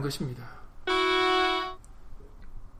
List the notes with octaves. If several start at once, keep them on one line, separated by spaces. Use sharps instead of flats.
E4 F#4